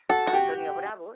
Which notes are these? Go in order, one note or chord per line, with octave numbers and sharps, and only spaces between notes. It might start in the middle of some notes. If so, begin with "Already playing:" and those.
F#4 A4 F#5
F#4
G4 G5